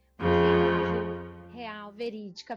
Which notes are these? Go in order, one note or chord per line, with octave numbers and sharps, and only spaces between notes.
F2 C#3 F3